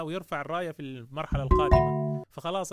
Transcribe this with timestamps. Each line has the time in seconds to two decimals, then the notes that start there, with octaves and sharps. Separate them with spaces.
1.32 C#3
1.51 D#4 F#4
1.71 D3 A3 E5 F#5 B5